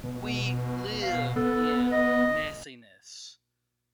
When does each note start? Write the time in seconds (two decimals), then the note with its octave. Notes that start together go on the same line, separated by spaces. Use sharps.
0.04 B2
1.03 F5
1.36 B3 A4
1.92 D#5